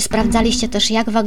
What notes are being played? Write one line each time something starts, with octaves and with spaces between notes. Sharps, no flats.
C4
A#3
D4
B3